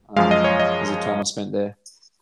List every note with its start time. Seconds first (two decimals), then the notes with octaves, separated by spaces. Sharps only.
0.16 F#2 F3 G#3 F5
0.31 D#5
0.44 C#5
0.60 D#5